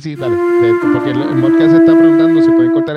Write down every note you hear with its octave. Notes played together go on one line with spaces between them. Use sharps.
F4
D4
D4
D#4
E4